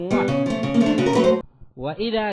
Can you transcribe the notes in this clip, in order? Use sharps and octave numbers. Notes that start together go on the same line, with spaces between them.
G3 B3
C#3
F3 A3
C#3
A#3
F3 A3
D4
C#3 F#4
A#4
F#3 A3 B4
C5